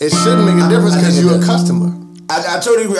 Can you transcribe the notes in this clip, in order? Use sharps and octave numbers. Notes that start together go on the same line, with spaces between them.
F3 D4 D#5 E6